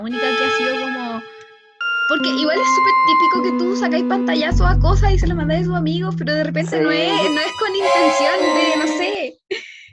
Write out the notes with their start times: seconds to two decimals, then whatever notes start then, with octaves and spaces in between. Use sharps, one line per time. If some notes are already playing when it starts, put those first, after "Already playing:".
0.13 A4 G#5
1.81 F6
2.20 C4
2.57 C6
3.35 B3
4.51 F#1
5.22 E3
7.08 B5 D#6
7.78 C#5 E5 F5 G5 G#5 C6
8.37 D4 D#4 C5 D5 B6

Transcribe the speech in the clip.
única que ha sido como. Porque igual es súper típico que tú sacáis pantallazos a cosas y se las mandáis a tus amigos, pero de repente no, Sí, es, no es con intención de, no sé.